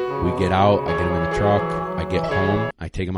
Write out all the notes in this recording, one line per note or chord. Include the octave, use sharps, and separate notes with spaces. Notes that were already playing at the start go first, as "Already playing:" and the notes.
Already playing: F#4 B4
C#3
B2
C#3
B2
C#3
E3 G#4 C#5
F#3
E3
G#4
E3 F#4 B4
F#3
E3
E3
F#3
E3
E5
C#3 G#4 C#5
E3